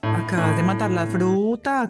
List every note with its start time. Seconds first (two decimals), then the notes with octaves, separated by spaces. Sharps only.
0.03 A2
0.38 A2